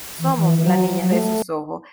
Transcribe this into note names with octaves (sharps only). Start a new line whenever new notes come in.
E3
E3
E3
F#3
F#3
F#3
A3